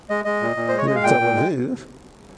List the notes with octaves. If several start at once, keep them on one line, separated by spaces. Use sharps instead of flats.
G#3 D#5
G#3 D#5
A#2
A#2
C5
G#3 C#5
G#3 D#5
F5
A#2 G5
A#2
G#3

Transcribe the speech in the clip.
near Tel Aviv,